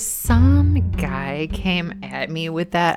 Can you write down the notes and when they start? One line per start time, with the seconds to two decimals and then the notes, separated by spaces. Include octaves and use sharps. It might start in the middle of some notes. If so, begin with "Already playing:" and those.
0.25 A1 F2
0.93 F#3
1.50 G3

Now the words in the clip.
some guy came at me with that,